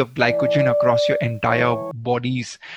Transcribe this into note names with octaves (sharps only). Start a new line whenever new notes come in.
A2 E3 D5
A2 E3 C#5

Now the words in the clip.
of glycogen across your entire body's